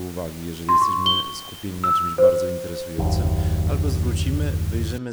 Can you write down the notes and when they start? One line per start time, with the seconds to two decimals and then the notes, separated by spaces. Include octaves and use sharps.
0.69 C6
0.81 C#6
1.06 G7
1.84 E6
2.18 C5
2.98 F#1 D#2